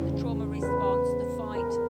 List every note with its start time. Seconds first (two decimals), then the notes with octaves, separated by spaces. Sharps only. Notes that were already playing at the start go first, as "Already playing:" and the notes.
Already playing: E2 C#3 E3 G#3 C5
0.62 B4
1.55 A#4